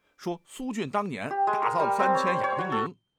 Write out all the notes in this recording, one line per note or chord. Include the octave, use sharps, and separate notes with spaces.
G4
G#3
A#4
G3
C4
C#5
C5
C#5
F#4
A4